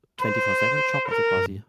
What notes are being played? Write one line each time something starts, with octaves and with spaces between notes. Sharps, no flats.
C5
A#4